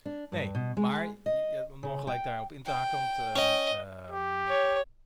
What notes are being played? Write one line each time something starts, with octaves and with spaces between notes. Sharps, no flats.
D4
G2
B2
G#3
D#5
C#3
G5
G5
C#4 D#5
G4
C#5